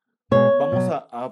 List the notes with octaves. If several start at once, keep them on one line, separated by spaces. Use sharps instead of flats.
B2 G#3 C#5
B2 F#3